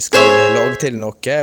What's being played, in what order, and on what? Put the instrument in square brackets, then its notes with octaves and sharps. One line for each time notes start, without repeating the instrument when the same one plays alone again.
[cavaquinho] G#4 C5 C#5 E5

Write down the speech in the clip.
skal lage til noe.